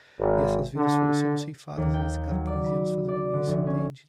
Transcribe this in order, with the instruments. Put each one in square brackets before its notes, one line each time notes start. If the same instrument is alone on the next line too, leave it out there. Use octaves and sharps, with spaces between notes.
[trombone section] G#1
D3
[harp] D#2
G5
F#3
D5
B5
D5
D3
F1
C#4